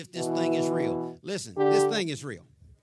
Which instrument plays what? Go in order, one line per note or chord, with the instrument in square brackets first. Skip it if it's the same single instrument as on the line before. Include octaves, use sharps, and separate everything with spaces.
[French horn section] B2 E3
[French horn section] D3 [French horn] G4